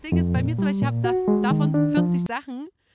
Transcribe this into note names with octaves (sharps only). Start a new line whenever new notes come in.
F2
A#2
G3
A#2
F#4
G#3
D#3
D4
F3